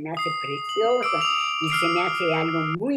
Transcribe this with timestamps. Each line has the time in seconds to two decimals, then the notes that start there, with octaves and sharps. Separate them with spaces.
0.17 D#6 C7
0.69 F#7
1.03 D6 E6 D7
1.22 D#6 F7
1.70 E6 F6 C7 D7